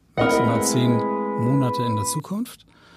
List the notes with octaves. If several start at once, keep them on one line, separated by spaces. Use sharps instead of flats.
G#3 A3 C4 E4 A#4 B4 D#5 F#5